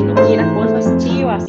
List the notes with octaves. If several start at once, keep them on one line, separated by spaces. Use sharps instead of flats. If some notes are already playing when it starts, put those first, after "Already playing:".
Already playing: G#2 D#3 C#4
A3 C5
E3
A3
F2
F3